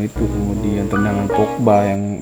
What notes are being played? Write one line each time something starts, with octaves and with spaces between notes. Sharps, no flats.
B1 B2 E3 G3 G#3 D#4 A#4
A2 A#3 F4
C#3 B3 D#4 D6 D#6 F#6
C#3 A#3 C#4 A#4 D5 G#5
G3 B3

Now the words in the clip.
itu kemudian tendangan Pogba yang